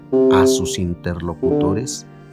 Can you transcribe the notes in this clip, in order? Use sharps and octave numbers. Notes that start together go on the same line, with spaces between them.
C3
C3
D3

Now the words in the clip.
a sus interlocutores